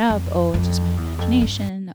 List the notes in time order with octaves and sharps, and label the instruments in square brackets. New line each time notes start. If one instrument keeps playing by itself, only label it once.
[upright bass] F2
F2
E2
F2
G2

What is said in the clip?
up. Oh, it's just my imagination.